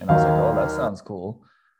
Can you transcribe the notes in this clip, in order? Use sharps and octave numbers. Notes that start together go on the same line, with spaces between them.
D#2 D#3 F#3 F5